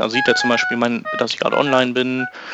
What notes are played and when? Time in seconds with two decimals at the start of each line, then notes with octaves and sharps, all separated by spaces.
0.14 G#5
0.26 F#5
0.40 G#5
0.51 G#5
0.59 F#5
1.05 D#5
1.51 F5
1.67 G#5
1.73 F#5
2.19 F#5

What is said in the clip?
Also sieht er zum Beispiel, mein, dass ich gerade online bin,